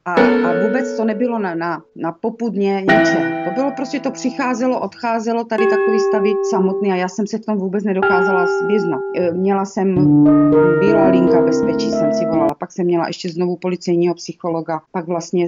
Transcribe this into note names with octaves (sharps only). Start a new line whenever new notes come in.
B3 C#4 A4 A#4
E3 E5 G5 F#6 A#6 D7
G4
G4 G#5 F6
D3
D#5
A#4
E4
C4
A#4
A3
E5
E4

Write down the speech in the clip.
A, a vůbec to nebylo na, na, na popudně něčeho. To bylo prostě, to přicházelo, odcházelo tady takový stavy samotný a já jsem se v tom vůbec nedokázala vyznat. E, měla jsem, byla linka bezpečí, jsem si volala, pak jsem měla ještě znovu policejního psychologa, pak vlastně